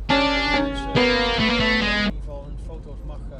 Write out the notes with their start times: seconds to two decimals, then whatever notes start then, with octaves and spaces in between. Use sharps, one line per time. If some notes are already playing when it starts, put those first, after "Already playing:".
0.10 C#4 D4
0.54 C#4
0.96 A#3 B3
1.39 A3
1.49 A#3
1.60 A3
1.82 G#3